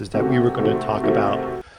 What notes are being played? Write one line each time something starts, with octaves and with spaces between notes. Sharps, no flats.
C3 D#3 A3 C4 F#4
C3 D#3 A3 C4 F#4
C3 D#3 A3 C4 F#4